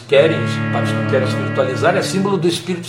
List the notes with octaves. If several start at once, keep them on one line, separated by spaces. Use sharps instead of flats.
A2 D3 C#4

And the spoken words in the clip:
querem, para os que querem espiritualizar, é símbolo do Espírito